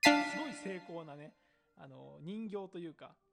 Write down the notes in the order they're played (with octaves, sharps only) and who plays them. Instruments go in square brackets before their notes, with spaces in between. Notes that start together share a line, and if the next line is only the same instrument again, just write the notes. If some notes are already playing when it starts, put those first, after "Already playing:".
[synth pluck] D4 F5 A5 B6 C7 D#7